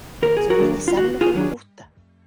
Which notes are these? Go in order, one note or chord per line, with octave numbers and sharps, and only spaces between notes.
D#2 A#4
G#4
F#4 A#4
D#3 F#3 D4
F4
D#2 F#4
F4 G#4
D#3 F#3 D4